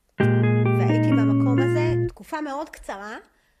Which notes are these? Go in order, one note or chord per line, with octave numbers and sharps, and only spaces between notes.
A#2 G#3 G4
G#4
G4
D#4
C#4
F4